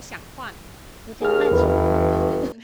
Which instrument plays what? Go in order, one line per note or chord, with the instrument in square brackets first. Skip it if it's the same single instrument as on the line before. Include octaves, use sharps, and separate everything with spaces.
[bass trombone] D#2 [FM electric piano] G#4 F6
[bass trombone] G1 [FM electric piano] E2 E3 B4